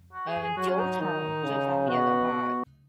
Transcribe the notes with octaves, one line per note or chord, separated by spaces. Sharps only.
F#4
G#4
G#4
F#3 F#4
C#4
D#4
D#3 D#4
C#3
B2 F#4
B2